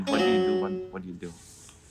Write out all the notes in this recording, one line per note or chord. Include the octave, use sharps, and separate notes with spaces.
C#4
F3
F#3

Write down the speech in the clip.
What do you do? What what do you do?